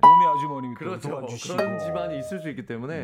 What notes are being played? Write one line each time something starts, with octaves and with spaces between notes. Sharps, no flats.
B5
D#5